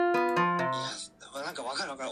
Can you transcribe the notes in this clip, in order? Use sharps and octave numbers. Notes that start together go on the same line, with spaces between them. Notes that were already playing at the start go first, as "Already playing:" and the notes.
Already playing: F4
B3
F3
C3